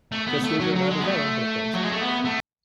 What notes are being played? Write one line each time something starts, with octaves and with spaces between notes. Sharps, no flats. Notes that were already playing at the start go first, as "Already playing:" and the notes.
A3
B3
A3
F#3
F#3
G#3
B3
A3
F#3
G#3
A3
B3
A3